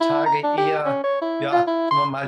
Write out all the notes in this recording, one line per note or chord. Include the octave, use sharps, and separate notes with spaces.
E4
A#5
D4
G4
C#4
C#5
E4
F4
E4
C6